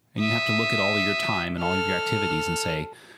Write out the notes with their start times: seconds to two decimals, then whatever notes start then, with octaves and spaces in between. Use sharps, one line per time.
0.19 E5 D#6
1.58 A4 F6